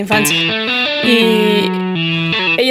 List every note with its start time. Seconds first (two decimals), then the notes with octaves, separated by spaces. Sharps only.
0.13 D3
0.30 E3
0.49 A3
0.67 B3
0.85 D4
1.04 A3
1.22 F#3
1.95 E3
2.32 A3
2.39 F#3
2.47 E3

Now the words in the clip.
infancia. Y ella